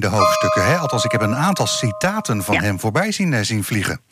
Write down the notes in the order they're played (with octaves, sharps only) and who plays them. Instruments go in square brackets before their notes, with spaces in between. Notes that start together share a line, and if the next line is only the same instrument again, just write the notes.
[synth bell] D#5 C6 D6 D#6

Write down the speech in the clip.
de hoofdstukken. Hè? Althans, ik heb een aantal citaten van Ja. hem voorbij zien, eh, zien vliegen.